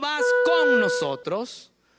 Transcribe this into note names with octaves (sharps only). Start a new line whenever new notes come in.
B4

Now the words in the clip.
vas con nosotros,